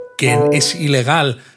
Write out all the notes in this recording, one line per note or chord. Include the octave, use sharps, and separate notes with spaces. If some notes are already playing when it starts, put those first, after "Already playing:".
Already playing: B4
D3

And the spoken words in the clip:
que es ilegal,